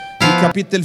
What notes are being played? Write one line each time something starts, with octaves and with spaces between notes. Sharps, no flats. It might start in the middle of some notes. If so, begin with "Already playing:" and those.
Already playing: G5
F3 B3 E4 F5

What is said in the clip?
i kapitel